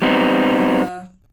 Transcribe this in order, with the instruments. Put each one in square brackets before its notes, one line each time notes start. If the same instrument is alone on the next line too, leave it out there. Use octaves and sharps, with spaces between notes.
[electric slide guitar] G3 B3 C4 D#4